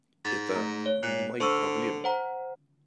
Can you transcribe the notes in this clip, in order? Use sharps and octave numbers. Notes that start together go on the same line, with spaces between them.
G#2 A6
A3
C#5
A#2 F#6
D3 C5 C#6 E6
C5 F#5 A#5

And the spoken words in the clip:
это не мои проблемы.